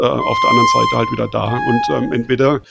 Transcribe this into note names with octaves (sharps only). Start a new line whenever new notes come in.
C6
G#5